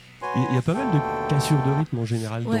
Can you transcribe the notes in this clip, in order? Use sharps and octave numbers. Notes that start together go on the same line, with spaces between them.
F#4 B4 C#5 G#5 C6
D#2 B2 D3 A3 A4 G5